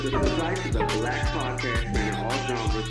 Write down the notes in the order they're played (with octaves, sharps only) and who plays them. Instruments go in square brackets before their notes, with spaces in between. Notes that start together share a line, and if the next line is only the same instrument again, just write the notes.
[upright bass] A2 F3 [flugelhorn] F#3 [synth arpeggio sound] D#4 D5 A#5
[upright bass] D#2 A#3 [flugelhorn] D4 [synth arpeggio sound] G#4 A4
[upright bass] G3 D#4 [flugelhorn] G5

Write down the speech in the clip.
the, the Sites is a black podcast spanning all genres